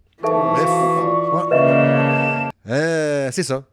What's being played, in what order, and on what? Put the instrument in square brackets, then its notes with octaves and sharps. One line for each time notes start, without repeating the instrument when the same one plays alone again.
[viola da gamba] E3 [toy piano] D#4 A4 E5 [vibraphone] B4 C5 A5 [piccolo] C#6
[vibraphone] F#4 F5
F4 D5
[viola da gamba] C#3 A#3 [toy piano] B4 D#5 E5 [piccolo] E7
[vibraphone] A5